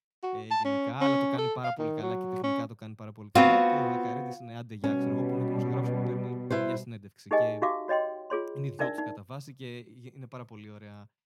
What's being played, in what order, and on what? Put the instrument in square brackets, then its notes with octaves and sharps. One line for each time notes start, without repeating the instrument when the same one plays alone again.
[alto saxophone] F#4
A5
C#4
C#4
A4
F5
D#3
F#3
C#4
[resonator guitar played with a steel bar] B3 C4 F#4 [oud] F4
[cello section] B2 G3 [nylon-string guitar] C#4
[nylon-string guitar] E4 B4 C5
[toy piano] D#4 G4 G#4 A#4 D#5 G#5
D#4 F#4 G4 E5 F5 D6
F#4 C#5 D#5 G5 C6
F4 G#4 C#5 C6
D4 D#4 A#4 D5 E5
D#4